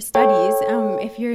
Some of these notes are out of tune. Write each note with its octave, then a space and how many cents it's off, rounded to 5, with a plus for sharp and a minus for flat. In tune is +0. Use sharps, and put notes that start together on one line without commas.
A4 -10 C#5 -20 G5 +0